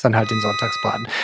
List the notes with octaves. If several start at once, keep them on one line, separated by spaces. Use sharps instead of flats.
D#6 B6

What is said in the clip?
dann halt den Sonntagsbraten.